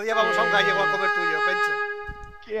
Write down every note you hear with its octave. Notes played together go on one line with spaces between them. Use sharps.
G#4